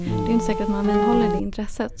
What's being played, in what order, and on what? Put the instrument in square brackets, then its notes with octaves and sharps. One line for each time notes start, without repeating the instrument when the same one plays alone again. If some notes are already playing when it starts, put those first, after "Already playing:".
Already playing: [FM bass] F3
[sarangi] A4
[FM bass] G3 [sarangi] G#4
[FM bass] G#3
G3
F#3
F3